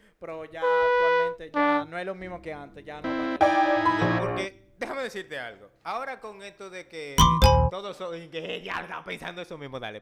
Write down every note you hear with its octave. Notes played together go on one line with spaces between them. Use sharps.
B4
D4
C4 E4
D#4 E4 D5 G5 G#5
B5
A#1
E3 D#4 B5 C6 D6
A#1 D#2 C5 G#5 B5